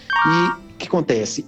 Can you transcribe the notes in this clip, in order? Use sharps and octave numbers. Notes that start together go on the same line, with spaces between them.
A#5 C#6 D6 F6 G6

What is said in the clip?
E o que acontece?